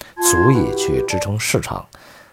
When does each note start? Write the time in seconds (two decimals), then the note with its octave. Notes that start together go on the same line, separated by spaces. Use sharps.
0.17 F4 A5 C6 G#6
0.52 E4 F#4 G4 B4
1.09 D5 A5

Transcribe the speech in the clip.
足以去支撑市场，